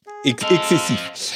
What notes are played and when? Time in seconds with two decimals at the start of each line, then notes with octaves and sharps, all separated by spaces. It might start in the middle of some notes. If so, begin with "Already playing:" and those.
0.06 G#4
0.41 G#3 C4 A4 F5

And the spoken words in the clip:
ex- excessif.